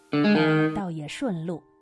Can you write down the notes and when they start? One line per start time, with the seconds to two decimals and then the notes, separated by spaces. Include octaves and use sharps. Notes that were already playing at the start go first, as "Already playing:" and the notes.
0.13 D3
0.24 G#3
0.35 D#3